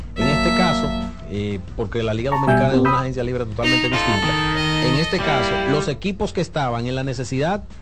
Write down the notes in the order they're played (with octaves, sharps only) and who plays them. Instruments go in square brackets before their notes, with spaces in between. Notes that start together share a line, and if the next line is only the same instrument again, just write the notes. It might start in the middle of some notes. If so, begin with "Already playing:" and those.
[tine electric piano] G#1 F#3 A5 [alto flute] A#3 [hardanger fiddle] E5
[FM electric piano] A5 A#5 C#6
B2 G3 E5 G#5 E6 G6
B3 C4 G4
B5 D#6 E6 G6
[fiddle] D#4 A#5
[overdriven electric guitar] D#4 F4 [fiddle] A4
[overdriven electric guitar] D#3
[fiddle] A4 D#5
[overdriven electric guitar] G3 [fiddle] A#3 E4